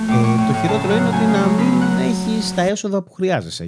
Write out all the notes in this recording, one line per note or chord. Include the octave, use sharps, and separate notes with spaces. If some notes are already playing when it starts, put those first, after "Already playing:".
Already playing: F3 A3
A2 D6
A2 C#6
A2
A2
C#3 A5
F#3
F#5
C#3
A3 G#5
C#3
C#6
F#3
C#3 B5
F#3
F#5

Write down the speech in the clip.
Ε, το χειρότερο είναι ότι να μην έχεις τα έσοδα που χρειάζεσαι.